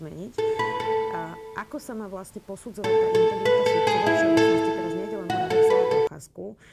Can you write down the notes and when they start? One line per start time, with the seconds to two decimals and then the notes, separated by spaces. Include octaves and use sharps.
0.38 A4
0.59 B4
0.80 A4
2.84 A4
3.15 A4
3.45 B4
3.66 A4
3.87 G#4
4.06 E4
4.37 A4
5.30 F#4
5.50 A4
5.70 B4
5.91 A4